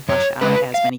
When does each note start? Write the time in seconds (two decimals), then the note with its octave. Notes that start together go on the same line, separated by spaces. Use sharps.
0.09 F#2 C#5
0.41 C#3 G#3 C#4 B4
0.74 F5